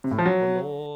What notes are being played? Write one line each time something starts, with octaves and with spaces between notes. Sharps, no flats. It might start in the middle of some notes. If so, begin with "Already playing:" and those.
C3
A2
F3
F#3